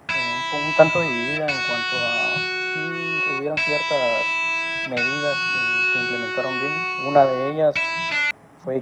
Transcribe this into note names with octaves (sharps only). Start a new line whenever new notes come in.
E4
F#4
E4
F#4
E4
D4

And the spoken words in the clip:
eh, un, un, tanto dividida en cuanto a si hubieran ciertas medidas que, que, implementaron bien. Una de ellas fue